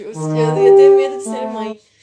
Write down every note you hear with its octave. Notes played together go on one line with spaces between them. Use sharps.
D#3
G4
A3